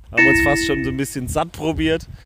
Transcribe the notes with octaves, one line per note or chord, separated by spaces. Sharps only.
E4 A6 A#6 C#7 E7